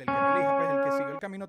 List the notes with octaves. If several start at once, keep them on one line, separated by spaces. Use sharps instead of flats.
C#4